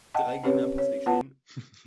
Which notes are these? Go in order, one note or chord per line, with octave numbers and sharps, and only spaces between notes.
D#5 F#5 G5 A5
C4 C#4 G4 B4 C#5
C#5
B3 F4 B4 F#5 A5